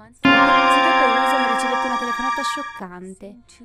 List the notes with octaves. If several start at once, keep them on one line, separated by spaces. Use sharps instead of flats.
C4 C#4 F4 A#5 D6 G#6